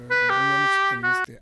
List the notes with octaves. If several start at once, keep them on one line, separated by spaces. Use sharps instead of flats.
B4
G4
F#4